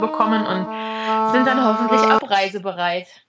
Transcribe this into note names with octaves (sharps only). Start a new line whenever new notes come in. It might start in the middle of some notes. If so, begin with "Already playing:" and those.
Already playing: D#4
A3
A3
A4
A3
A4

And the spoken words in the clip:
bekommen und sind dann hoffentlich abreisebereit.